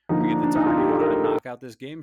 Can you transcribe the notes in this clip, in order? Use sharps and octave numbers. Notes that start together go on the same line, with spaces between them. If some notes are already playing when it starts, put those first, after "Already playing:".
D3 F3 A#3 D#4
D#4
D4
D4
D#4
F4
G4
A4
A#4
A4